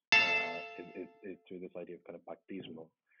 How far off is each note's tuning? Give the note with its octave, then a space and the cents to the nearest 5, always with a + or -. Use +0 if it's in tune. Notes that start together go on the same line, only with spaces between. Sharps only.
A4 +0 F5 -25 A5 +0